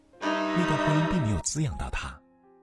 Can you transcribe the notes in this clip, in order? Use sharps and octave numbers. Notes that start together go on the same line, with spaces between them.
G2 D#4 E5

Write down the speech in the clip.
那段婚姻并没有滋养到他，